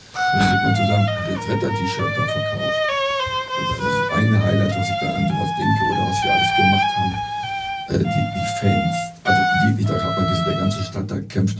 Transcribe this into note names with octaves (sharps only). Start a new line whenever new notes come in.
F#5
F5
D#5
A#4
A#4
D5
D#5
D#5
C#5
C5
C5
B4
D5
D#5
F5
G#5
A5
G#5
G5
G5
G#5
G#5
G5
F5
F5
F5
F#5
E5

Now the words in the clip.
und man zusammen das Retter-T-Shirt da verkauft das ist ein Highlight, was ich dann an sowas denke oder was wir alles gemacht haben. Äh, die, die Fans, also wirklich, da hat man gesehen, der ganze Stadt da kämpft